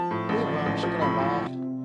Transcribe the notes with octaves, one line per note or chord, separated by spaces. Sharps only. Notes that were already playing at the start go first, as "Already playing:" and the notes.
Already playing: F3 A5
A2
A1
F3
A1
F3
A2 B5
A2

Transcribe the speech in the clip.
e vamos clamar